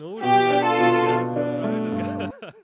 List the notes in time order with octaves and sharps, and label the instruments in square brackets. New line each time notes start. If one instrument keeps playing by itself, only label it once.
[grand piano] B2 [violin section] G4
[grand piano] D4
[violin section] F4 A4
[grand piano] B2
B2
D4
A3
G2